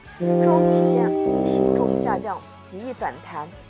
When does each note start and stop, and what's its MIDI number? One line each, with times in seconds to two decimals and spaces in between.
0.21 1.06 53
0.21 1.91 63
0.21 1.91 67
1.26 2.18 36